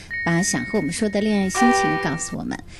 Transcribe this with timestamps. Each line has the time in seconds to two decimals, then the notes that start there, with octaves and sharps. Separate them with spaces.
0.11 A#6 C#7
1.55 G4 B4 D6 A#6